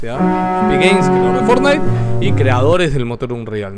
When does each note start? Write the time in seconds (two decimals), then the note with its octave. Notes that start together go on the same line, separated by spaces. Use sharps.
0.19 F#3 D#4
0.61 G#3
1.01 C#3
1.41 G#3
1.82 A#2 F#4
2.22 G#2 C#3